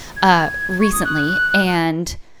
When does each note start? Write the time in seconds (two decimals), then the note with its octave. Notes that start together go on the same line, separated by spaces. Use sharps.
0.16 G#6
0.80 C#6
0.92 D#6
1.04 F#6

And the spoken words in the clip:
uh, recently and